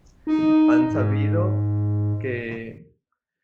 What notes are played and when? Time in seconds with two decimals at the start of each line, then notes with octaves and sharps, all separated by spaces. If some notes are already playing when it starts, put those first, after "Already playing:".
0.27 D#4
0.91 G#2